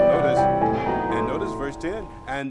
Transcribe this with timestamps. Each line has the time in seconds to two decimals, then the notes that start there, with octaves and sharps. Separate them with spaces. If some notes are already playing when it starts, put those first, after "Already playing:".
Already playing: E3 G3 C#5 D5
0.13 C3 F#5
0.37 E3 G3 G5
0.61 A2 G#5
0.86 F#3 B3 D#4 A#5
1.10 A2 C6